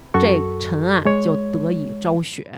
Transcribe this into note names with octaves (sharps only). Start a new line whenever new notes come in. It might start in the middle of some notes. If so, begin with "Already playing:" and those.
F#2 F#4 A4 C#6
G#3 C#5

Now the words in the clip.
这陈案就得以昭雪。